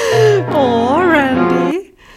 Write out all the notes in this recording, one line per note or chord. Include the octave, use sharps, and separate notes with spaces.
B2 F5
F#1 A#3 G#4
F3
E2 F3 G#3 C#4 F4 F#4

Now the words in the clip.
Åh, Randy!